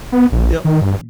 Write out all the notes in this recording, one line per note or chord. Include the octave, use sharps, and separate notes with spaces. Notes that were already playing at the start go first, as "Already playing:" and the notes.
B3
A#1
D#3
G2